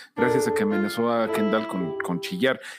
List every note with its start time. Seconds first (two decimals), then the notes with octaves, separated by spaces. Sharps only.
0.17 D4 A#4
0.27 A4
0.37 G#4
0.46 A4
0.71 F4
1.25 E4 A4
1.80 G4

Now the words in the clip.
gracias a que amenazó a Kendall con, con chillar.